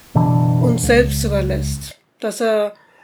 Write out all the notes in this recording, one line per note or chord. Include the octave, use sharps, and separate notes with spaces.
F#1 B2 E3 D4
C#2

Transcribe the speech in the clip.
uns selbst überlässt, dass er